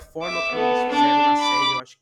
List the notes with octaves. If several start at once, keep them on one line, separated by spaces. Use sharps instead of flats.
E5 D6
A3 B3
D4
B5 D6